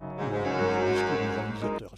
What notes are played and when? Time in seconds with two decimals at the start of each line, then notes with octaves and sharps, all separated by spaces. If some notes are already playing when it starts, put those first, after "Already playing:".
Already playing: F#2 C#3 F#3 D#4
0.18 G#2
0.31 G#2
0.45 F#2
0.57 G#2 G#3 F#4 A#4
1.62 G#3 D#4 A#4